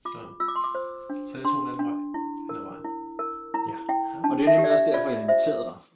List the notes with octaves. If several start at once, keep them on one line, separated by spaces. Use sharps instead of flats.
F4 D6
F4 E6
D6
C6
D6
C5
D4
D4 C6
D4
E4
A#4
E4
A#4
E4 A#5
E4 G5
D4 A5
E5
G4
D5
E5
F4 D5
C5 E5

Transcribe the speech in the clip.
Så, så jeg tog en anden vej hen ad vejen. Ja, og det er nemlig også derfor, jeg inviterede dig.